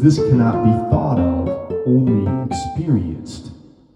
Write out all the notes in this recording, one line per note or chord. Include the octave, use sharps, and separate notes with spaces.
A4
G3
F4
G#3
C4
C#5
A4
G3
C3
G5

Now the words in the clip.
this cannot be thought of, only experienced